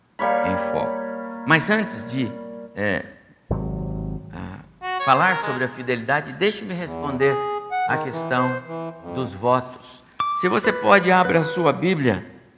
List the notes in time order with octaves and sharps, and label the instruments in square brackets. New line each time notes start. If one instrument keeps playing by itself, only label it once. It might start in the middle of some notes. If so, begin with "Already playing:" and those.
[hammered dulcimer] G3 A#3 C#5 B5
[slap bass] G#1 C3 F#3
[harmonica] F#4
C#5
C5
A#4
G#3
[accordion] E2
G#4
F#5
D#3
E3
C5
E3
F2
[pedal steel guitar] D6
B4
B4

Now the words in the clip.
em foco. Mas antes de é, falar sobre a fidelidade, deixe-me responder a questão dos votos. Se você pode, abra a sua Bíblia,